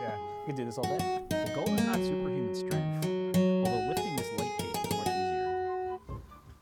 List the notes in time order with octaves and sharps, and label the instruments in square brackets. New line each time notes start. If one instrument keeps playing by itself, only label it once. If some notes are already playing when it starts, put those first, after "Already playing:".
Already playing: [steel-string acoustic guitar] G#4
F#4
F#4
D#4
D#4
G#3
A#3
F#3
D#3
F#3
F#3
F#4
G#4
A#4
G#4
A#4
G#4
A#4
G#4
F#4